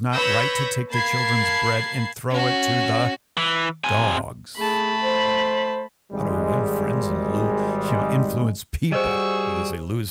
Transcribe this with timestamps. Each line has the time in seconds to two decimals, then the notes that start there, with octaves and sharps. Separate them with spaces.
0.13 B4 C#5 B5 E6 G6 A#6
0.90 A#3 A5 B5 G#6 C7
2.30 C#4 F#4
3.37 E3
3.84 C3 G#5
4.58 A3 G#4 A5 B5
5.02 C5
6.12 G#1 G3 G#3
8.92 G3 F#4 G#4 C5 D#5 C#6 E6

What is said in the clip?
not right to take the children's bread and throw it to the dogs. How to win friends and you know influence people. I was going to say lose